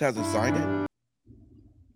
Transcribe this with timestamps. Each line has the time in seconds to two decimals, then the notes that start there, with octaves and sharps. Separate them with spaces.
0.17 G2 E4
0.33 G2
0.48 E3 D4
0.64 G3